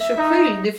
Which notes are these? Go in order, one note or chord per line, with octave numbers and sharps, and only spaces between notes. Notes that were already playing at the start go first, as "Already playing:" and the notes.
Already playing: E5
D#4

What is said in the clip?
sig skyldig